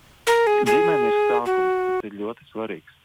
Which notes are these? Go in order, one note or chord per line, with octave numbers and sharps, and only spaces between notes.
A#4
G#4
G#4
F#4